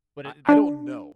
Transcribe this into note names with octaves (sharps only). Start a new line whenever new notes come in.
D4